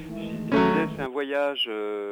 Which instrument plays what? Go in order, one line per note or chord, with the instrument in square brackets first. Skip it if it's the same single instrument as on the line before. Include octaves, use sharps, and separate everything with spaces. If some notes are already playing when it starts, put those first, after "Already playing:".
Already playing: [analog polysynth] D#3 E3
A3
G#3
[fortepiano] F#3 A3 C#4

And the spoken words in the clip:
Je, je disais, c'est un voyage